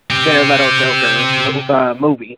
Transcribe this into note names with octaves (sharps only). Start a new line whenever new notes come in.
C4 G4